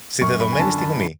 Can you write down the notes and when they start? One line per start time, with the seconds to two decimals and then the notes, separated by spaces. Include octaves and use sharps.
0.21 F#2 C#6
0.40 B5
0.53 G#5
0.59 D3 A5
0.79 A5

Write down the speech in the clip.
στη δεδομένη